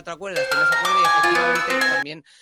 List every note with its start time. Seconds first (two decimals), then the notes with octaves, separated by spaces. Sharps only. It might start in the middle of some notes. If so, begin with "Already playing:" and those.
0.36 C5
0.52 F6
0.72 A#5
0.85 D6
1.05 G#5
1.23 F4
1.35 B3
1.55 E6
1.70 C4
1.81 G#5